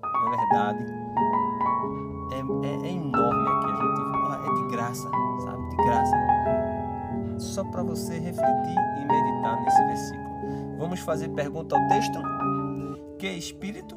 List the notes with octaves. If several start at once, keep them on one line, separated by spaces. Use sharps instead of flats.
D#6
C#6
B5
A#5
A#2 G#3 G#5
A#2 G#3 A#5
B5
B5
C#6
C#3 G#3
C#3 G#3
C#3 G#3 E6
D#6
C#6
D#6
C#3 G#3 D#6
C#6
B2 G3 C#6
B2 G3 B5
B2 G#3 A#5
G5
G#5
G#5
B2 G#3 E5
A#2 G3
A#2 G3
E5
B2 G#3 G5
G#5
B2 G#3 A#5
A#5
G5
C#3 G#3 G#5
C#3 G#3
C#3 G3
C#3 G3 G#5
G#5
D#6
C#3 G3 D#6